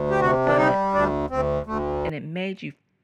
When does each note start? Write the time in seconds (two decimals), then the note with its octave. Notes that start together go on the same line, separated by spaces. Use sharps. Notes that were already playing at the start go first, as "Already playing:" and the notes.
Already playing: D2
0.10 G4
0.21 C3 F#4
0.46 D4
0.57 G3 D#4
0.93 D2 D4
1.30 D2 C4
1.66 D2 A3